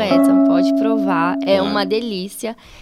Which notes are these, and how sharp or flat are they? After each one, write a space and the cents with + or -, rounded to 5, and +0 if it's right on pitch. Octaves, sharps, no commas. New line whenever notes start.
C#4 +0 E5 +0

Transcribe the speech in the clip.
Edson? Pode provar. É uma delícia.